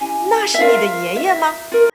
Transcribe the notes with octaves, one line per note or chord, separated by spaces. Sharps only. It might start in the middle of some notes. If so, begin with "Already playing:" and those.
Already playing: C#4 E4 G4 G#5
E5
F4 A#4 F5
E5
F4 A#4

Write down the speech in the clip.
那是你的爷爷吗？